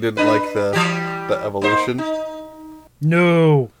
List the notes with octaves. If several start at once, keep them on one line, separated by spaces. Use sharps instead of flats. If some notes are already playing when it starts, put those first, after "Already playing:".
D4 B4
E3 G3 G4
A#3 D#4 C5
D#4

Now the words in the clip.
didn't like the the evolution? No,